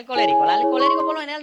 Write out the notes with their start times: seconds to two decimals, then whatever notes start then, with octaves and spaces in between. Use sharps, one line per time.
0.15 E4 G#4 C#5 G#5
0.31 G#5
0.47 G#5
0.62 E4 G#4 C#5
0.80 C#6
0.86 C6
1.00 C6